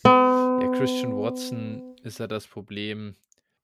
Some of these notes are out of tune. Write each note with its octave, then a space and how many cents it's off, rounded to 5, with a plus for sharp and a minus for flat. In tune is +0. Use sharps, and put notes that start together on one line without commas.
B3 +45